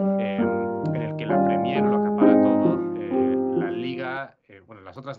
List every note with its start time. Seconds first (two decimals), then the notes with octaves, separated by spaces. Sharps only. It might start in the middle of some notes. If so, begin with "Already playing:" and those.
Already playing: G3
0.38 A#3 F4
0.83 D#3
1.29 G3 C#4 F4
1.75 G#3
2.21 C4 D#4 G#4
2.65 F3
3.11 C4 G4
3.56 F3